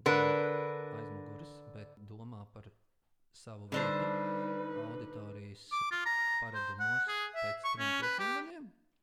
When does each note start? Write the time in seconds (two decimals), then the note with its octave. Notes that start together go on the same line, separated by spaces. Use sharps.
0.06 D3 A#4 B4
3.72 D3 G3 D4 D#4 B4 C5
5.72 D6
5.91 F4
6.06 A#5
6.54 C5
6.79 F#5
7.08 G#4
7.35 E5
7.64 C#6
7.79 C#4
8.02 B4
8.19 G4